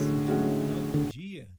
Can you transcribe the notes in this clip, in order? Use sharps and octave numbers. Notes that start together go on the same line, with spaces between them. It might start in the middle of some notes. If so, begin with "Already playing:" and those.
Already playing: A2 D3 G#3 C#4 F#4
A2 G#3 C#4 F#4
D3